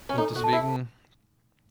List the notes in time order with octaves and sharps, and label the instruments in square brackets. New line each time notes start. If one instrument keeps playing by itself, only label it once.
[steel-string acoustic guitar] C#4
[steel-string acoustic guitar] D#4 [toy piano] A4
[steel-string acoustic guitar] F#4
[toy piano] A5
[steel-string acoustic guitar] E4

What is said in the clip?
Und deswegen